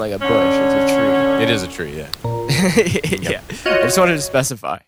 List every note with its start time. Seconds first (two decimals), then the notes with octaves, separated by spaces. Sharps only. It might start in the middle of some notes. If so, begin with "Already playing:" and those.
0.22 D3 C#4
2.24 A#2
3.66 F4 F#4 C#5 D#5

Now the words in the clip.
like a bush. It's a tree. It is a tree, yeah. yeah. I just wanted to specify.